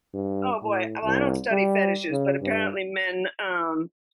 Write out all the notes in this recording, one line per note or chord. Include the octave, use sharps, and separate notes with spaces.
G2
A2
C2
G3
C#3
G2